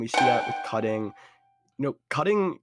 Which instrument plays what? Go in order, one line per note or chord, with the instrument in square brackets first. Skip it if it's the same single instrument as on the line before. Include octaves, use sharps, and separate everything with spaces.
[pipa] F#5 G5